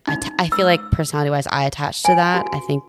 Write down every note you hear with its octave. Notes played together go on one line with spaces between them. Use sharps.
D#4
E6
G#5
F#4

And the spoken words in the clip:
I, t- I feel like personality wise I attach to that. I think